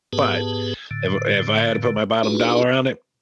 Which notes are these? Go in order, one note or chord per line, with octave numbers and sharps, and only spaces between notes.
G#2 B3 G4 G#4 B4 A5
A2 D3
D4 D#4 F4 F#4 G#4 B4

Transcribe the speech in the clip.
But if if I had to put my bottom dollar on it,